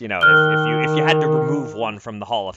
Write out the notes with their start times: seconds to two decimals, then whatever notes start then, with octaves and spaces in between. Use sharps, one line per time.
0.21 D#3 F6 F#6 G7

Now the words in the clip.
You know, if, if you if you had to remove one from the Hall of